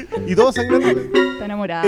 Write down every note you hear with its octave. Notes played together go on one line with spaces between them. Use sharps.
G2 A4
F#2 A6 A#6
C4 F4 C#5
C3 E3 G3 B3 F#4 G4
C4 F#4 C#5 B5 F6 A#6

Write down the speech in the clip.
y todos sangrando. Está enamorado.